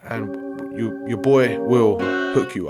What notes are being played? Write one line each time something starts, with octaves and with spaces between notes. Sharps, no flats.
C#4 G4
A#3
C#4 F#4 C5 E5 F#5 G5